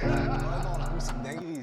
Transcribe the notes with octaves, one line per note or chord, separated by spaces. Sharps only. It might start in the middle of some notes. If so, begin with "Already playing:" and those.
A#2 C#3